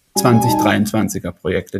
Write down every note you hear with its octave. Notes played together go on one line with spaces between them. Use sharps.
G3 G#5
G3 G#5
A5
D#4
G#5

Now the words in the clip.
2023er Projekte.